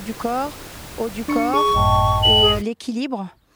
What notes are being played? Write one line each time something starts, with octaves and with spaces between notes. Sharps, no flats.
D4 C#6 C#7
G#4 C#6
G#1 F#2 A2 D#5 G5 A5
F#7
G#4